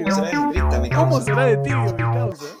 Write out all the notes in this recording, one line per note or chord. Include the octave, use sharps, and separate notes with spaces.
G3
D4
D2
C3
C#3
A#2
A#2